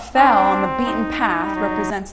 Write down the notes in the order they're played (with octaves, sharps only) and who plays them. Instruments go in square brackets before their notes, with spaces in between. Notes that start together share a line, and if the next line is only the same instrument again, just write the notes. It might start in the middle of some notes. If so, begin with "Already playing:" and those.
[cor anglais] C4 [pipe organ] D4
[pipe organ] D#4
[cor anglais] G3
F#3